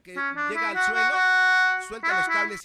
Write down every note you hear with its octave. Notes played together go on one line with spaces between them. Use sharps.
C#4
D4
E4
F#4
F#4
F#4
E4
F#4
E4